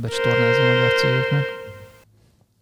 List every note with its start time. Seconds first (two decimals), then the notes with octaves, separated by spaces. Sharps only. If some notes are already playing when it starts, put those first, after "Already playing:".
0.11 A#4 C5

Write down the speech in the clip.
becsatornázni a magyar cégeknek.